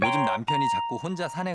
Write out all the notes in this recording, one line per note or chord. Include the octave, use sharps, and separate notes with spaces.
C#5 G5 A#5 C6
A#5